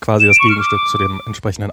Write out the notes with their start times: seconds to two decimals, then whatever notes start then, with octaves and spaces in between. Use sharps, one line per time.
0.20 E7
0.30 D7
0.40 C#6
0.49 F6
0.59 D6